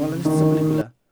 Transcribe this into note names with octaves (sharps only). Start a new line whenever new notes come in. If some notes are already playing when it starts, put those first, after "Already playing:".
Already playing: C#3
D#3